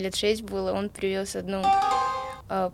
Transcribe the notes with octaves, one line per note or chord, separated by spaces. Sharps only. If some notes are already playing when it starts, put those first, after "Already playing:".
G4
G5
G#4
C5